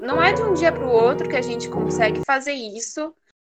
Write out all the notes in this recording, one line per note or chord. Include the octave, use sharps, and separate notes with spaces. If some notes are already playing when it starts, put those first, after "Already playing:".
E2 C#3 G#3 B4
C#5
A#4
A#4
E2 B2 F#3 G#4
A#4
A#4
E2 D#3 F#3 G#4
A#4